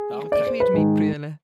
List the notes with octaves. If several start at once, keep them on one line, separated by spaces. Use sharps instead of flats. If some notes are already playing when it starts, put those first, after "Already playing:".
Already playing: G#4
D5
C5
B4
G#2 D#3 G#3 G#4